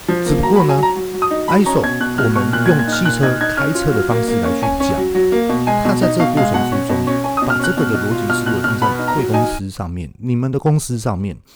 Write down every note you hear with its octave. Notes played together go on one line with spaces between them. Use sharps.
F3
A#3
F#3 A#5
B5
F#3
G#5
F#3 A#5
F#3
F#3
D#6
D#4
F#3 B5
C#4 A#5
B2 G#6
B2 F#6
F#3 F6
B2 C#6
A#2 F#6
G#6
A#2
G#6
D#4
F6
A#2 F#6
D#4 G#6
D#4 G#6
C#4 F6
F4
F#3
A#3
A#3
C#4
C#4 G#5
C#4
F#3
F#3
A#3
B2
G#3 G#5
B2
D#4
B2 F5
G#3 F5
B2 F#5
C#4
B2
C#4
C#4 G#5
D#6
B2
F6
C#4 F#6
B2
B2
F4
B2 F6
B2 F#6
B2 F6
B3 B5
D#4
A#5
F#3
D#4 G#5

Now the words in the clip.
只不过呢，ISO 我们用汽车开车的方式来去讲，它在这个过程之中，把这个的逻辑思维放在贵公司上面，你们的公司上面，